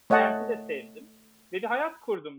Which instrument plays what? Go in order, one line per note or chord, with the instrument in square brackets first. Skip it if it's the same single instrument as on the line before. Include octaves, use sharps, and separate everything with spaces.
[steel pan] A3 C#5 D#5 F#5 A5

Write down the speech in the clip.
kenti de sevdim ve bir hayat kurdum